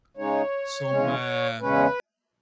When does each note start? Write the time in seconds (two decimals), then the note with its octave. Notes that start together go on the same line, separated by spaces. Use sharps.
0.17 C#3 G#3 D#4 C#5
0.89 E2 C#3 G#3 C#4
1.61 E2 C#3 G#3 C#4 B4